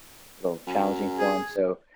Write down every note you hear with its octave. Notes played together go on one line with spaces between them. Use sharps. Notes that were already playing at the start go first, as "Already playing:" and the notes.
F#2
G#4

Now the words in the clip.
a little challenging for them. So